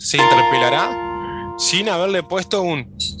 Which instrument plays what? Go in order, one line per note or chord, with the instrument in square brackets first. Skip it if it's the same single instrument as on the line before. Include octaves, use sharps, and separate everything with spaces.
[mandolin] F4 A#4 A5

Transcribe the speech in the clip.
se interpelará sin haberle puesto un